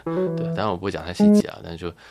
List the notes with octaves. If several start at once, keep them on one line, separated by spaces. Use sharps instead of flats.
E3
F#3
E3
G#3